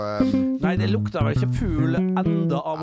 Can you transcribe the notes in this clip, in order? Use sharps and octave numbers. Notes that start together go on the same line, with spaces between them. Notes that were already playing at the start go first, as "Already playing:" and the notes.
C4
C4
F#3
G#2
A2
B2
D#1
C3
F#3
E3